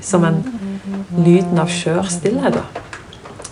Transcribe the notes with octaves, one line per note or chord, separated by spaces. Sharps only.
G3
C4
A#3
G3
G3
F3
G3
F3
D3
G3
F3
A#3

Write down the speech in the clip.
Som en lyden av skjør stillhet. da.